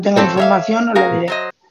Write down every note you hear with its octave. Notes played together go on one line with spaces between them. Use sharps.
C4 F4 A4 C5 C#5
C#5 E5 F5
F#4 G#4 A#4 F5
F#3 C5 D#5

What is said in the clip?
tenga información os lo diré.